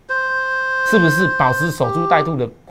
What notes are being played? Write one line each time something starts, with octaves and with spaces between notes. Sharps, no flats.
C5
G4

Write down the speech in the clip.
是不是保持守株待兔的